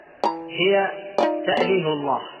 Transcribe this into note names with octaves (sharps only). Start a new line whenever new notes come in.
E3 A#5
D#4 F4 D5
B3 A4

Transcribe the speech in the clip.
هي تأليه الله